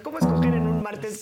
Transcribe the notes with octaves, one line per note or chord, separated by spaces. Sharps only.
E2